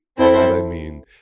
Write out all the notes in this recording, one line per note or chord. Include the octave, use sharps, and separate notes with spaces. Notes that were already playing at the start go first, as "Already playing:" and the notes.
C4 E4 A4 C5